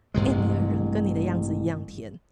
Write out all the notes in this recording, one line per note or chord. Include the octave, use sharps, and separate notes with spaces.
A1 G2 C3 G#3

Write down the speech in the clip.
哎、你的人跟你的样子一样甜。